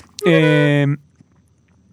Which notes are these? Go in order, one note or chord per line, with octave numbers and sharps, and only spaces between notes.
G#4
C#5
B4